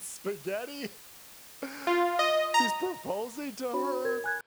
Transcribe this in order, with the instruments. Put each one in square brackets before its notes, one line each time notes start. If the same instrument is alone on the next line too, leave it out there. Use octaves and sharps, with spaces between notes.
[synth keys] F4
D#5
A#5
[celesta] D4 F#4 C#5 E5 B5
A#4 G#6
G#5 F#6 G#6